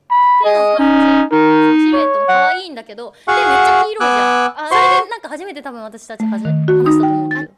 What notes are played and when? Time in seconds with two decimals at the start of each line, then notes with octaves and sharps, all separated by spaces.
0.11 B5
0.44 G#4 D#5
0.79 C#4 D#4
1.32 D#4 A#4
1.94 C#5
2.29 F#5
3.28 F#4 G#4 F5 F#5 C#6
4.00 B3 G#5 D6 E6 F#6
4.71 F#4 C5 C6 C#6
6.20 A3
6.45 D#3
6.68 F#4
6.86 D#4
7.03 G5
7.31 A6